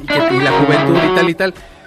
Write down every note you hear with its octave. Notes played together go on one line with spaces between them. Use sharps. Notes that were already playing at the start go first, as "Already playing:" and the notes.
D4
E4
F#4
G4
C#3 F#4 A#4
E4 G4
F#3 E4 G4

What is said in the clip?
y que y la juventud y tal y tal.